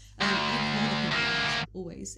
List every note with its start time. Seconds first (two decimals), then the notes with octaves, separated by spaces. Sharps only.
0.21 D2
1.11 D2 A#3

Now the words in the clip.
Um, I'd rather people ask always.